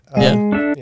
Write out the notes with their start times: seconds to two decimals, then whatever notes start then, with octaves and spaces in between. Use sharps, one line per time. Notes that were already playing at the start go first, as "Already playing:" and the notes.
0.17 G#3
0.52 D4 A4 E5